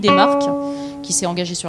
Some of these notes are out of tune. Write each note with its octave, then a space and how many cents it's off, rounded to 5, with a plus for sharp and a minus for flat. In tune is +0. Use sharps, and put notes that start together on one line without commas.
C#4 +35